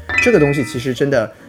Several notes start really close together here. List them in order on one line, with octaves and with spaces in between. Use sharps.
A6 B6 D#7 D7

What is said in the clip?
这个东西，其实真的。